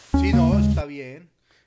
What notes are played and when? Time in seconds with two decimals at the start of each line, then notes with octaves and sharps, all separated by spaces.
0.14 D#2 C#4
0.33 C#3 A#3
0.52 D#2 G#3